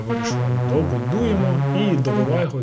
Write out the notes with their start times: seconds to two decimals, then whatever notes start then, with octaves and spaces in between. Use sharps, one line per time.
0.10 A#3
0.31 B2
0.77 F2
0.93 B2
1.21 E2
1.39 C3
1.57 C#3
2.07 G#3
2.25 B2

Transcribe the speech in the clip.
вирішила добудуємо і довела його